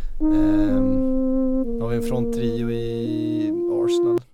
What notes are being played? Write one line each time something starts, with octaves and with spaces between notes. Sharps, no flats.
D#4
C4
A#3
A#3
D#4
F4